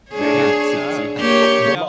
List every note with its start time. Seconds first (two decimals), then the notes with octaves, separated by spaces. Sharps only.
0.12 D4 G#4 C#5
1.18 A#3 G4 C#5